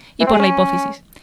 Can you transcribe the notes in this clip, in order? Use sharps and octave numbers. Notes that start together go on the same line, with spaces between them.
E3
C4
G#4
C#4